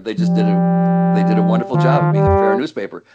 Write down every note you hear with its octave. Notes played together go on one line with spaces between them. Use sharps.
F3 G3
D#3 F3
D#3
G3
F2